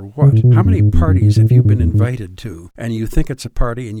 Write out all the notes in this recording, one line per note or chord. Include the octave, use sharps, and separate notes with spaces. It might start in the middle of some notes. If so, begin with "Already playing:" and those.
C#3
A2
B2
A2
F#2
G#2
E2
F#2
G#2
A2
B2
G#2
E2
G#2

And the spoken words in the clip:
what. How many parties have you been invited to and you think it's a party and